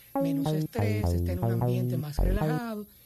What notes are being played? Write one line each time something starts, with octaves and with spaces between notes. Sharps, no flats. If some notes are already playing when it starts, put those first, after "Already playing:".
C#4
D#3
G#2
F2
A#2
B2
F#1
D#3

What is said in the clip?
menos estrés, está en un ambiente más relajado